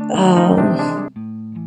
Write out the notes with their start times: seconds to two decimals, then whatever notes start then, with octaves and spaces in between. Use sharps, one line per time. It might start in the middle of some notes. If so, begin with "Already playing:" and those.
Already playing: D4
0.15 D#3
0.36 D#3 D#4
0.58 C3 D4
0.79 G#3 D4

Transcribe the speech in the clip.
um,